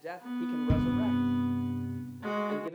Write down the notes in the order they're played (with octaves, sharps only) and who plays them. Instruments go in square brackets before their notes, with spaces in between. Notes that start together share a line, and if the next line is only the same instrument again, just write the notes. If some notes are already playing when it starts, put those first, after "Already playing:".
[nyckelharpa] B3
[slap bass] G2 C3 D4
[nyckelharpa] G#3 F#4